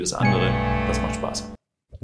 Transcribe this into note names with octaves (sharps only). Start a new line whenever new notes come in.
B1 G2 A3 G#5 C#7